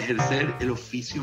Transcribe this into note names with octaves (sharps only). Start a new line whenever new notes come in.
C2